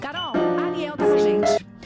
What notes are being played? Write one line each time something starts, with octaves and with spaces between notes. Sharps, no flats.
F#7
F3 D4 D#4 F#4
D3 F3 G#3 F#4 G#4
G#3 E5 F5